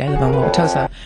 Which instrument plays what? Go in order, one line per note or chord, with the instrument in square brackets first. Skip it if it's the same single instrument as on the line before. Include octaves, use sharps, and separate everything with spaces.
[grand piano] F#4
G#4
A#4
B4
[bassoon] F2 [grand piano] C#5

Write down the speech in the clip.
I live in Wauwatosa.